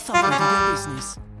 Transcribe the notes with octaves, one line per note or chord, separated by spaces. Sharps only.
F4
G3
C#4
G3